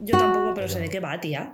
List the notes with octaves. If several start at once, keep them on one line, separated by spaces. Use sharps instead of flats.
F#4